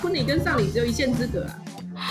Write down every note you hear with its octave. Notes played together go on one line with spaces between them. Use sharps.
E1 D#3
D#2 A2 C#3 C#4
E1 D#3
F1 D#3 C4 C#4
C#2 D3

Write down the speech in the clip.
婚礼跟丧礼只有一线之隔啊。